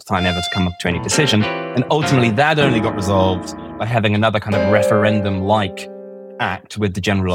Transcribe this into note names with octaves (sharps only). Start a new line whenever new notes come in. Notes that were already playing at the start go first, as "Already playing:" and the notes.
F5
B1 A2
G3 A#3 C4 C#4 A4
E3 C4 F4 G4 B4 C#5
G2 C3 F3 F#3 A#3 F4
B1 E2 A2 D#3
G3 G#3 C4 C5 D5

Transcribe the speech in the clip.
the time, ever to come up to any decision. And ultimately, that only got resolved by having another kind of referendum like act with the general